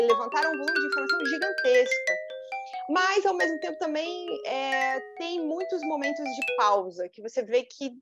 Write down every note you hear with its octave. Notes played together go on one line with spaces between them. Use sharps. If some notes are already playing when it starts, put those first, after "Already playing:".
Already playing: G5
C#5 C#6
G4
G6
G4
G6
G4 F#6
F6
G4
F6
A#4
G#6
D#5 G6
G6
C5
B6
C5
C7
D#5 B6
C5
G5
F#5
G4
G4
D#5 A#6
D#5
D#5
G#4
G#4
F#5
F#5 A#6
B6
G#4 A#6
F#5
B4
E5
G5
E5 B6
G5
E7
B4 D#7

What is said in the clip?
levantaram um volume de informação gigantesca. Mas, ao mesmo tempo, também é, tem muitos momentos de pausa, que você vê que,